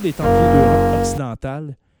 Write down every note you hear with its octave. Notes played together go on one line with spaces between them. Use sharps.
F#1 A#3